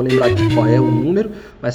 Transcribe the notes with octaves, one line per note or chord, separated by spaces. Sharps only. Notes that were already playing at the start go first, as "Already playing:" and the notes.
G4
F#4
G2
A2 E4
B2 D#4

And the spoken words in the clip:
lembrar aqui qual é o número, mas